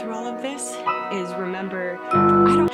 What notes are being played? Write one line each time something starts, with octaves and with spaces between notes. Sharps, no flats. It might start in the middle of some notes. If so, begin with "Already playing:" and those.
B5 D#6 E6
G1 F4 E6 D#7